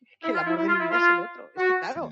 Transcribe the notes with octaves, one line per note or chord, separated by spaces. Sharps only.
E4
F4
E4
E4
F4
E4
F4
F#4